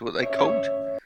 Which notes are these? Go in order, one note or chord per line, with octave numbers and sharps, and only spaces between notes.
C#4 C#5 E5
C#5 E5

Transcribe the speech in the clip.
What they called?